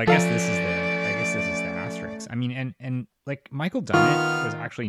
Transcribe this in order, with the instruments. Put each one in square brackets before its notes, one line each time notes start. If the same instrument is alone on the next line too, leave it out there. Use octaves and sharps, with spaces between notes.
[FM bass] F3 [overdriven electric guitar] A3 C#4 [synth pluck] A4 F5 A#5 [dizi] D5
[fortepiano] D#3 F4 C#6 [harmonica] B3 F6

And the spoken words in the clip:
I guess this is the I guess this is the asterisk. I mean, and and like Michael Dummett was actually